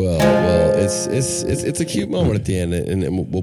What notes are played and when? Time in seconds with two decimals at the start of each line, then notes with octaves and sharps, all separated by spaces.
0.20 F3 G#3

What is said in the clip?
Well, well, it's it's it's it's a cute moment at the end, and, and we'll